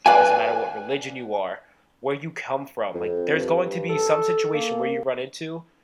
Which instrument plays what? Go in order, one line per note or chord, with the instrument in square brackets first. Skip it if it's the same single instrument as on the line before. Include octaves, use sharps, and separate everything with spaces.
[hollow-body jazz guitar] B4 D5 F5 G5 G#5
[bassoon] F2
G2
A4
A#3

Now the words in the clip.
doesn't matter what religion you are, where you come from. Like there's going to be some situation where you run into